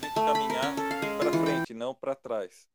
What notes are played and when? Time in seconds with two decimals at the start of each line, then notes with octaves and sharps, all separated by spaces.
0.03 A5
0.16 A3
0.35 B5
0.50 A#4
0.62 C#4
0.77 A4
0.91 F5
1.02 G#3
1.22 F4
1.33 E3
1.46 G5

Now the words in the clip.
gente caminhar para frente, não para trás.